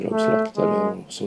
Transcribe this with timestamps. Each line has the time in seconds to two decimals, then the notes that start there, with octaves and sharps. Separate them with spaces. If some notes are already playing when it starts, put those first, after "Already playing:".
0.11 A3
0.56 G#3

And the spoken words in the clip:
de slaktade och så